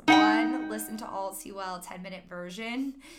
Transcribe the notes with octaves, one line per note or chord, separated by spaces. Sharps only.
D#4 F#5 G5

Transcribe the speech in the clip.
One, listen to All Too Well 10 minute version.